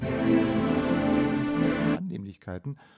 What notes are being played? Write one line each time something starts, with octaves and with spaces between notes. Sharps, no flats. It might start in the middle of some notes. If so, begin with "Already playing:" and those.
Already playing: E2 C3 A3 C4
E4
D4
D4
E2 E3 A3 C4 D4